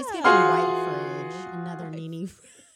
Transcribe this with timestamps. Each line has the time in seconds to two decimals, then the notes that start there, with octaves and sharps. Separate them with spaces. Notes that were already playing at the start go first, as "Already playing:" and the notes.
0.24 F4 F#4 G#4 F#5 C6 F6